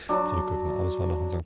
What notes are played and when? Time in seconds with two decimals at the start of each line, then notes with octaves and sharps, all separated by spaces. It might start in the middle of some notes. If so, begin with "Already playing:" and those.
0.09 F#3 D4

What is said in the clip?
zurückgegangen. Abends war noch ein St.